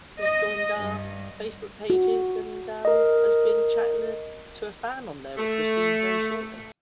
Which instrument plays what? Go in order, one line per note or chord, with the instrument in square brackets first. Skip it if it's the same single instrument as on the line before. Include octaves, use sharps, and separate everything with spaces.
[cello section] D#5
G2
[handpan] F#4
[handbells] A#4 D#5
[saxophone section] A3